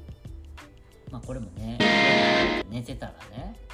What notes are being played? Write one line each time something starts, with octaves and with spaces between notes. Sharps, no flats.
G#3 A#3 D#4 F4